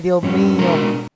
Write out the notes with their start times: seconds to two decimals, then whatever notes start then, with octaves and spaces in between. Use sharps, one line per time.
0.23 G2 C#4
0.59 B2 G#3 D4 F#4 A#4 A#5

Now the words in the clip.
Dios mío,